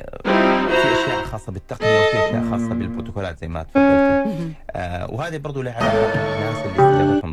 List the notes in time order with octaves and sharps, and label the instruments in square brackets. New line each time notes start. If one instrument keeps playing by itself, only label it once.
[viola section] F3 G3 C4 D#4 E4
E4 F#4 C5 A#5
[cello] A4 D#5
A#2
[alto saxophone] C#4
[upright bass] G#1 B3 [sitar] D#2 A2 D#5 [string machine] A4
[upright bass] D3 D#4 [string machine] C#6
[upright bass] C#3 F3 [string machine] D4 F#6 [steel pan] G4